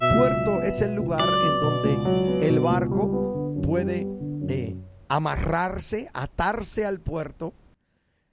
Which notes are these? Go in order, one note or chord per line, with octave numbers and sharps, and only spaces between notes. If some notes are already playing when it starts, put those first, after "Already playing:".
Already playing: B2 E5
C#2
F#3
B3
B2
C#2
F#3 D5
B3
B2
C#2
F#3
B3
B2
C#2
G3
B3
D3
F#2
G3
B3
D3
F#2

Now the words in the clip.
puerto es el lugar en donde el barco puede eh, amarrarse, atarse al puerto,